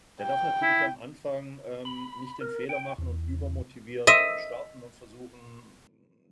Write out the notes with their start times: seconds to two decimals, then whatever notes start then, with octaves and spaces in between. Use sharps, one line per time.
0.22 G5
0.62 E4
1.85 B5
2.41 A#4
2.69 G5
2.98 E2
4.07 D#5 E5